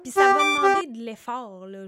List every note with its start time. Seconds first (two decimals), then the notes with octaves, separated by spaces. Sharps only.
0.17 G4
0.39 D6
0.63 G4